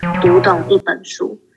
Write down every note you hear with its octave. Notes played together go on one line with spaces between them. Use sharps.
F3
F#3
B2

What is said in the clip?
《读懂一本书》，